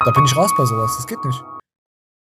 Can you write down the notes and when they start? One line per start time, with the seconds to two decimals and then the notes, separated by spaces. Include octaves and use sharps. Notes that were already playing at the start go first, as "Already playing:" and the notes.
0.01 D#6
0.16 C#6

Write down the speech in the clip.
Da bin ich raus bei sowas. Das geht nicht.